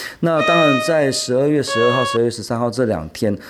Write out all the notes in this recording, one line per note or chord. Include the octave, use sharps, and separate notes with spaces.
D#5
C#5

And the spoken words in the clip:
那当然在十二月十二号、十二月十三号这两天，